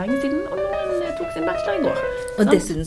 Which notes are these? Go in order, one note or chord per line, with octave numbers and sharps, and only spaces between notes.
C#5
D5
D#5
D5
E5
E5
E5
D#5
D5
C#5
C5
C5
B4